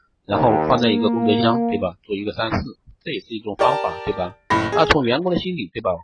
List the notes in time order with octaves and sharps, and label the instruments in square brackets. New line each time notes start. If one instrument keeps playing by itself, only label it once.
[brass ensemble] D#2
A#3
[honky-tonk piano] G4 A#4 D5 A5
F#1 A2 B5 A#6
G#4